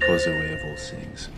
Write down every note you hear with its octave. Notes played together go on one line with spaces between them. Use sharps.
C5 A6 A#6 F7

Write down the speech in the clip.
course, the way of all things.